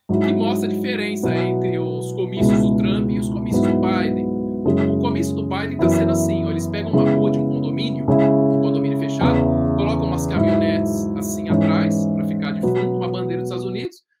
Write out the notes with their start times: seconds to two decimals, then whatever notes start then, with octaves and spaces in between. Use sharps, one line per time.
0.09 G#2 F#3 E4
1.23 B2 F#3 B3 E4
2.37 C#2 B2 G#3 E4
3.51 G#2 F#3 B3 E4
4.65 F#2 C#3 G#3 C#4 E4
5.79 F#2 E3 B3 E4
6.93 C#3 G#3 B3 E4
8.08 C#3 G#3 C#4 E4
9.21 E2 C#3 E3
10.35 G#2 F#3 E4
11.50 G#2 E3 C#4 E4
12.63 B2 F#3 B3